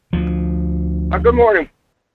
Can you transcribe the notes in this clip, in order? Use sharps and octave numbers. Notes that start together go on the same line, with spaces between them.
D2 F3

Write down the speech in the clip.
Uh, good morning.